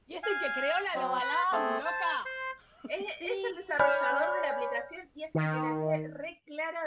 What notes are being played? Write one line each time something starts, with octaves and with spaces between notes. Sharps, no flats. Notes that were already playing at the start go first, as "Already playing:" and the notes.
F5 G#5
F#3 C4
B4 B5
A3 C4 G#4 A4
C5 A5
C5 C6
C#5 D5 G#5 B5 F6 G6
D#3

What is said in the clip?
Y es el que creó la Lobalam, loca. Es, es el desarrollador de la aplicación y es el que la tiene re clara